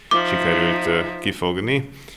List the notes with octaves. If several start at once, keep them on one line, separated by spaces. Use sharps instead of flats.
F3 D#4 E5 D6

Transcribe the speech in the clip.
sikerült kifogni,